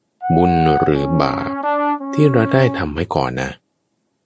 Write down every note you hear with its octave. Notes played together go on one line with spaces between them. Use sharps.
F#5
C#4
D4
C#4